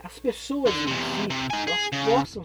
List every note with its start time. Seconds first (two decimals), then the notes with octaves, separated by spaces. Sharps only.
0.67 D3
0.87 E2 C3
1.30 C3
1.50 D#4 G#5
1.67 G#4
1.92 C#3